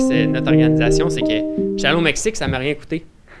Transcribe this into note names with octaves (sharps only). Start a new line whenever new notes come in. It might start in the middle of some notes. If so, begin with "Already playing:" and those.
Already playing: C4
D#3
D#3
G4
D#4
G3